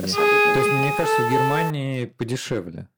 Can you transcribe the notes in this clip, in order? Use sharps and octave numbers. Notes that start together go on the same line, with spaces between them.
G#4
G#4
A4
A4